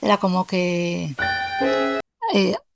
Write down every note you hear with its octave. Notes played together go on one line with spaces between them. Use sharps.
G5 F#6 A6
C#4 G#4 C5 E5